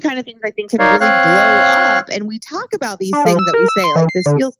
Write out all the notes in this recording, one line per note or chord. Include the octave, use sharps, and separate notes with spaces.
D#4 A#4 C#5 D5 F5
C4 C#5 F5 F#6
D4
F3
E6
A#4
E6
C6
E3
C7
D3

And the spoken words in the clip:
kind of things I think can really blow up. And we talk about these things that we say, like, this feels